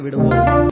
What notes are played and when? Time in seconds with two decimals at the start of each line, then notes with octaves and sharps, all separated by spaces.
0.16 D2 C3 D#3
0.31 F4
0.47 D4